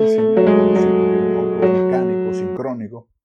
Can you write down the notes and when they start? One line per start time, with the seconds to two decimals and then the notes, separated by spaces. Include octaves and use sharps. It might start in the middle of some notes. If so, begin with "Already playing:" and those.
Already playing: A3
0.18 A3
0.37 F#3
0.47 G#3
0.76 F#3
1.62 F#3